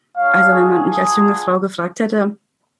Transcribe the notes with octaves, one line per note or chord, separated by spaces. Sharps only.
G#3 D4 F#4 C#5 F5
G#4
B3 D4 F4 G#4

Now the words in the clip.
also wenn man mich als junge Frau gefragt hätte,